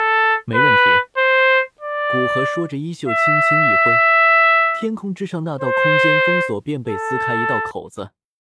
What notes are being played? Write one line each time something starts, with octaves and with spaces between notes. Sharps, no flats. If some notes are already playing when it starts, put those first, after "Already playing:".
Already playing: A4
B4
C5
D5
E5
C5
A4